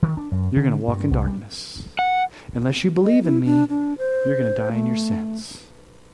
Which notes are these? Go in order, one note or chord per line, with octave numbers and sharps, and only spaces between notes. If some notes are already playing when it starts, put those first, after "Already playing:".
D#3
D4
F#2
D3
G2
C2
G3
F#5
D#5
E4
D4
D4
C5
A3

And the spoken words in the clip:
you're going to walk in darkness. Unless you believe in me, you're going to die in your sins.